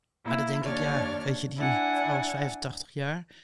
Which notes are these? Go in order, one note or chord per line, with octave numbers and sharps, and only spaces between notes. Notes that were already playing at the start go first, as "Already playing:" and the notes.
A#3 E4
D#2 D4 C#5 D5 F6
D4 E4 F#5 G#5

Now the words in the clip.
maar dan denk ik, ja, weet je, die vrouw is 85 jaar.